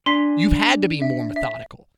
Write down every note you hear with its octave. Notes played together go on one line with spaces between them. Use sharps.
D4 G#5 A#5 C6 B6 C7
E5
E5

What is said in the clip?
you've had to be more methodical.